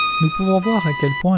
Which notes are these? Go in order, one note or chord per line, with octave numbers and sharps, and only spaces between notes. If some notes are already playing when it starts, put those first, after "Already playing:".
Already playing: D#6
B5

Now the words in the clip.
nous pouvons voir à quel point